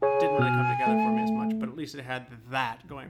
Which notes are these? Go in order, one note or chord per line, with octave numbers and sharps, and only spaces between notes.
G#4 C#5 G#5
B2 F6
A3